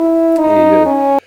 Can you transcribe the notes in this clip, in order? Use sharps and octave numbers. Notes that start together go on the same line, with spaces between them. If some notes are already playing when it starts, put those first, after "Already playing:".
Already playing: E4
D#4
C#4